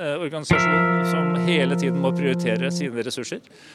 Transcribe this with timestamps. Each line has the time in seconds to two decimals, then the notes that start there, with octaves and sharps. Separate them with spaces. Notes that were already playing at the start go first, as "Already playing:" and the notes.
0.51 F3 A#4 E5